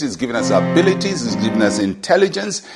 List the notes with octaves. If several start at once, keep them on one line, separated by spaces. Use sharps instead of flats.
C3 F3 C4
A2 G3 C4 D#4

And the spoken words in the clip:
He's given us abilities. He's given us intelligence.